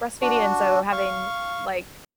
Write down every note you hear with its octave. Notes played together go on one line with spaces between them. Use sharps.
D4 F#4
F5 C#6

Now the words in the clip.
breastfeeding and so having like